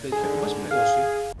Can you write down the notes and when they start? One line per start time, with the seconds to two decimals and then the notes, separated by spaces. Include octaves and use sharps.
0.12 G#2 D3 G#4
0.71 G#4 F5